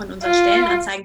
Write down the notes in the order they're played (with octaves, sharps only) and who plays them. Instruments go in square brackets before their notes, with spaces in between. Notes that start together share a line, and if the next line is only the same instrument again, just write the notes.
[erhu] F4